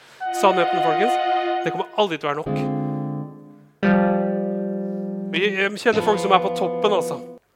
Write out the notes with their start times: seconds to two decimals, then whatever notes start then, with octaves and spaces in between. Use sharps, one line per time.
0.22 F4 D#5 F#5
2.46 D3 G#3 C4 F4
3.83 F3 G3
5.92 E2 F3 B3 F4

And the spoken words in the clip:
Sannheten, folkens, det kommer aldri til å være nok. Vi kjenner folk som er på toppen, altså.